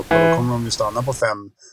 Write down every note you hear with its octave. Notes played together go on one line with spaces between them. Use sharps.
E3